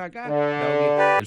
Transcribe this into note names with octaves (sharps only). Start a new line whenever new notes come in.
D3
G4 B4 D5